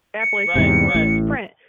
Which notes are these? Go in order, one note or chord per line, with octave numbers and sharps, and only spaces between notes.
C#7
E2 G#2 C3
A1 A2